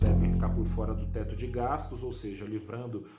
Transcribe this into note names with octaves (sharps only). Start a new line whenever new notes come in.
F1 F2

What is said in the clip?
devem ficar por fora do teto de gastos, ou seja, livrando